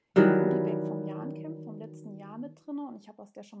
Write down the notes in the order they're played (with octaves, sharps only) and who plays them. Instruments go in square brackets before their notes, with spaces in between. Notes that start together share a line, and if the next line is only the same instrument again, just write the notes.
[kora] D#3 E3 F#3 G3